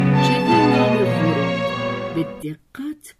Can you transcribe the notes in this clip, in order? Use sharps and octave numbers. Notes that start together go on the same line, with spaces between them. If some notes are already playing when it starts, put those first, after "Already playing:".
Already playing: C#3 F#3 B3
A5
B2 G#3 B3 A5
D#5
A#2 F3 A#3 C#5
A#2 G3 B3